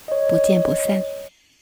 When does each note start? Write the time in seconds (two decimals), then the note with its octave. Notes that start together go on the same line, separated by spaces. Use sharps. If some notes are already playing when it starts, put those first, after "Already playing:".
0.08 C#5 D#5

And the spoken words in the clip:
不见不散，